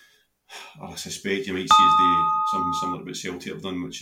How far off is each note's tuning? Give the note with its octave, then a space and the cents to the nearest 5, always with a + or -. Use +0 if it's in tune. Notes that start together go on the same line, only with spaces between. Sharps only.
A5 -20 D#6 +0